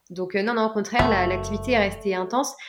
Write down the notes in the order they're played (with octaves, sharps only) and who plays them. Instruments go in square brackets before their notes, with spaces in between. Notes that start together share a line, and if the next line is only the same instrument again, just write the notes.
[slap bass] F#1 [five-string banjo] A3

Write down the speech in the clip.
Donc euh, non, non, au contraire, l'activité est restée intense.